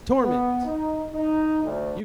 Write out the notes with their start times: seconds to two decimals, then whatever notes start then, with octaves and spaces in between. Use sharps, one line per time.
0.20 B3
0.64 D#4
1.12 D#4
1.64 D2